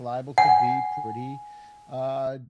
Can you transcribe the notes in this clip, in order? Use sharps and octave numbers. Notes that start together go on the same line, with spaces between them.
F#5 G#5